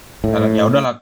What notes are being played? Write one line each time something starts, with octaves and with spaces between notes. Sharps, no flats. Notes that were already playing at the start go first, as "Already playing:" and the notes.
A2